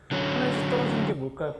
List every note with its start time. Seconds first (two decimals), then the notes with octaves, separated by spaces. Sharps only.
0.12 D3 F#3 C#4